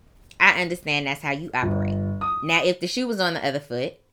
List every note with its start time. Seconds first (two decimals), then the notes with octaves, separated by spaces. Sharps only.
1.62 G1
2.21 D#6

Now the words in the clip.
I understand that's how you operate. Now, if the shoe was on the other foot,